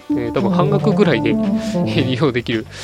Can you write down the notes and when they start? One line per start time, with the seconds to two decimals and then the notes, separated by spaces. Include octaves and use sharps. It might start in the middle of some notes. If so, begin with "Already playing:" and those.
0.10 D4
0.40 G3
0.51 F3
0.60 D3
0.71 D3
0.82 D3
0.91 F3
1.02 F3
1.12 D4
1.32 A3
1.45 G3
1.53 A3
1.74 F3
1.84 A2
1.95 A2